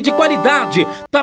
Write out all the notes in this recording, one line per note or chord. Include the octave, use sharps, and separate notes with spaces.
G3 D4